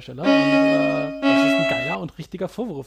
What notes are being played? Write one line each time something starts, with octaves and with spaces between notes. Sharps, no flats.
C#4 D#5
C#4 E5